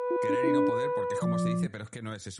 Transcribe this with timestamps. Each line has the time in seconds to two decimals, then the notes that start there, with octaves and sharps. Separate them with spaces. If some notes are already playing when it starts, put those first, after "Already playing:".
Already playing: B4
0.11 F4
0.29 D4
0.43 E4
0.47 D4
1.21 F3 D5